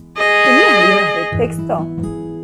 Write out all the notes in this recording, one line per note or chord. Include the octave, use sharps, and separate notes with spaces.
G#4 D#5